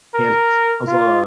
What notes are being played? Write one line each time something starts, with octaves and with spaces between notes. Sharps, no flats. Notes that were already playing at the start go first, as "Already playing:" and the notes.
A#4
F4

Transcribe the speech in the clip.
helt Altså